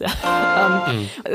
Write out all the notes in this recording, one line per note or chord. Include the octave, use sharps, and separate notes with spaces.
F2 A#2 F3 D4 C5 F5